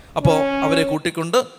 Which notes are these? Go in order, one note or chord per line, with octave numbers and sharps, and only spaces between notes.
C#4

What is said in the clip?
അപ്പോൾ അവരെ കൂട്ടിക്കൊണ്ട്